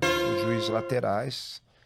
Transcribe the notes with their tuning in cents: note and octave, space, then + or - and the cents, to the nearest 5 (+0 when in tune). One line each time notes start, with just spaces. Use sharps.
F4 -20 C5 +25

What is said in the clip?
Os juízes laterais